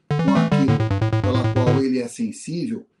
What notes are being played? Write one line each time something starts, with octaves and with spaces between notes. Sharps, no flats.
D3
E3
G3
E3 A3
D3 G3
A2 D3
A2
G2
A2
A2
G2
A2
A2
A2
A2 D3